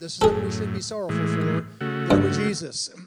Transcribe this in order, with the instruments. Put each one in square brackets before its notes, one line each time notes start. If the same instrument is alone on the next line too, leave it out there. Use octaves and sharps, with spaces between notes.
[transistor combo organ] F#2 A2 [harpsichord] G#4 A4
[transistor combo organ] A2 E3 G#3
C#3 A3 F#4
[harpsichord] G2